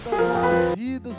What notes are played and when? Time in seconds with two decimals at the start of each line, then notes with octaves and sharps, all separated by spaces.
0.12 G#4
0.18 F3 A#4
0.35 F2
0.43 B4
0.51 F3